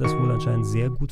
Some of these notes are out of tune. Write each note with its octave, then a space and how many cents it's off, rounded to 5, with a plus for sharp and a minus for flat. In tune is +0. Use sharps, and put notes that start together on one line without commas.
D#3 +0 F#4 +10 C#6 +15